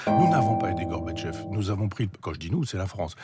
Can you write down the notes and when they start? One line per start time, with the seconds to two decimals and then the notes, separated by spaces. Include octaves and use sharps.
0.07 E2 G#2 G5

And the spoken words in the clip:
Nous n'avons pas aidé Gorbatchev. Nous avons pris, quand je dis nous, c'est la France.